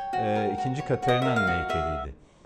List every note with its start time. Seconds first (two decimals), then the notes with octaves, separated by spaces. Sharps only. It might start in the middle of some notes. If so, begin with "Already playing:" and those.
Already playing: C#5 G5
0.13 F#4
0.36 A#4
0.58 F#4
0.80 C#5
1.02 F#4
1.08 D#5
1.22 A#4 E5
1.36 F5
1.47 F#4
1.69 G#4 E5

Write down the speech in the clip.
e, ikinci Katarina'nın heykeliydi.